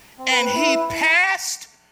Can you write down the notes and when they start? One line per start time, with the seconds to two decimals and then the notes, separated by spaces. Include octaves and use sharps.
0.19 C4
0.31 B4
0.43 B4
0.54 E4